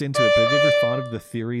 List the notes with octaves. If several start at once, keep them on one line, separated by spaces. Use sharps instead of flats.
D5
D5